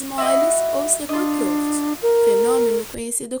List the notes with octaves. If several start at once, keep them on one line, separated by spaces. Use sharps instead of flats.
E4 F#4 D#5
D4 F4 D#5
A#4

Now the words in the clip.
moles ou secotrofos, fenômeno conhecido